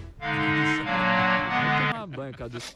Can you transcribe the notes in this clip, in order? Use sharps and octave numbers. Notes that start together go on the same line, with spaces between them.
D3 G#3 D#4 F5
F#5
A#2 F#3 A#3 D4 F5
F#5
D3 G#3 B3 F#5